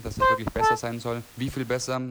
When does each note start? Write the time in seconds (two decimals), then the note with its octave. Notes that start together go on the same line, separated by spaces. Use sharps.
0.21 C5
0.60 A4